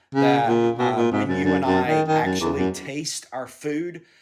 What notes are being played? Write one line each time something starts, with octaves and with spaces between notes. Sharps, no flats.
C#3
A#2
B2
A#2
G#2
F#2
F#2
F#2
D#3
D#3
F#2
E2
F#2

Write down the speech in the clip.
that uh, when you and I actually taste our food,